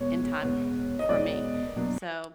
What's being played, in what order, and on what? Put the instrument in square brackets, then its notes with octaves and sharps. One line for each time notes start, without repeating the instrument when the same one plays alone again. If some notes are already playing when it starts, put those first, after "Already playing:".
Already playing: [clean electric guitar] E2 B2 G#3 B3 [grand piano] C#5
[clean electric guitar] E2 B2 G#3 B3
[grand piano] D#5
[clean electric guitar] E2 B2 G#3 B3 [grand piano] D5
[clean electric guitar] B2 F#3 A#3 D4